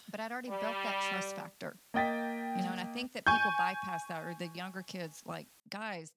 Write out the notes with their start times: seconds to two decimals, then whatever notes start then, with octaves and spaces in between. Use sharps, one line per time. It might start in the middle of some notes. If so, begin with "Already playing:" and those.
0.49 G3
1.94 A#3 D#5 G5 A6 B6
3.27 G#5 C#6 G6